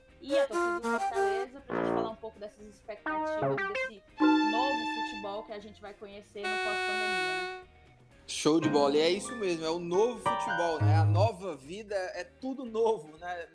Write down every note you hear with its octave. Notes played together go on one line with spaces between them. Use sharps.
C#5
F4
A#3
G5
G4
A#1
D#4
C#3
G4
C5
D#4 F#4 B4 A5
F#4
G#3 A#3 C4 G#4 C5
D6 A6
F#4
D5 G5 A#5 B5 D6
F5 F#6 G6
G#2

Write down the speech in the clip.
e a torcida do Fortaleza, para a gente falar um pouco dessas expectativas desse novo futebol que a gente vai conhecer no pós-pandemia, né? Show de bola. E é isso mesmo, é o novo futebol, né? A nova vida é tudo novo, né?